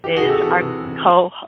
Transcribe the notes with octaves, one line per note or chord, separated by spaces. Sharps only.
E3 G4
F#4 G#4
C3
G4 A4
E3
C3
E1